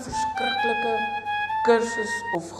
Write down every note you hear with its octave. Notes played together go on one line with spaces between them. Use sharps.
A5
G5
G#5
G#5
A5
A#5